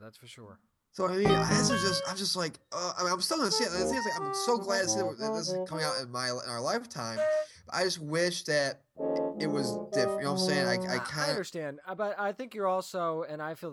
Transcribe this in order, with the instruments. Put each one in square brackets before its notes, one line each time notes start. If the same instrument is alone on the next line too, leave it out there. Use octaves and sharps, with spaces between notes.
[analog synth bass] A1 [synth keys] G4 D#5
[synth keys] D#3 G#3
C#5 G6
[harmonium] A4
D#2
A#5
G4
G3
A#3
A2
A3
F#3
D#4
C5
[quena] D#5
[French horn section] D#2 F3 C#4 A4 C5 D#5
D2 D3 F3 G#3
G3 D#5
F#3